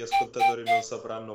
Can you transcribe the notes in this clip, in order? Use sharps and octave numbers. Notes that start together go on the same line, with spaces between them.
G5
G5
F5